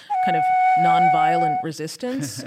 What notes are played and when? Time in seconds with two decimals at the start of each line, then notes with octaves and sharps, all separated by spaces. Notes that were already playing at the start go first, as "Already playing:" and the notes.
0.10 G#5
0.14 F#5